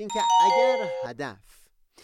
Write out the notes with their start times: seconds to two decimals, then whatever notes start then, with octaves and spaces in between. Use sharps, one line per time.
0.10 A#5
0.20 A#5
0.30 F#5
0.40 G#5
0.50 C5